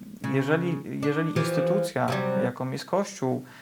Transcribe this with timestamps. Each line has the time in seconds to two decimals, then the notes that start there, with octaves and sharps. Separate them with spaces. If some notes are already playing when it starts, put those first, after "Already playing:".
0.24 C#3
1.03 D4
1.36 E3 F3 G4
2.08 C3 F#3 G3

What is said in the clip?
jeżeli, jeżeli instytucja, jaką jest Kościół,